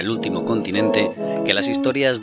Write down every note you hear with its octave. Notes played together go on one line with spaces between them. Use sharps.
C#3 E3 G#3 A#3
E3 A3 B3 C4 A#4 C#5
C#3 E3 G#3 E4
C#4